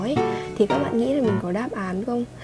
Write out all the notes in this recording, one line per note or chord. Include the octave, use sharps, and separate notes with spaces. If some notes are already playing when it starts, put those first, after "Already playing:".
A#2 G3 F#4 A4
G2 D3 F#3 G4 A#4
A2 F#3